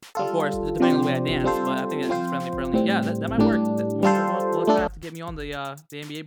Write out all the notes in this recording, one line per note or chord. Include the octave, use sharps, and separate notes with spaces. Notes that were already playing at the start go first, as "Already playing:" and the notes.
G3 F4 A4
C3 F3 D4 G4 C5
G3 C4 F4 A4 C5
F3 C4 F4 C5
A2 G3 C4
A2 G3 D4
G3 F4 A4 C5
A3 D4 A4